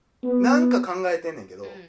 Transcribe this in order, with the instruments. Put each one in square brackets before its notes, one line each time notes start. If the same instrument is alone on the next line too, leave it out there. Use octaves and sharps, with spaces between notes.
[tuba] B3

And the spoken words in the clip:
なんか考えてんねんけど、うん。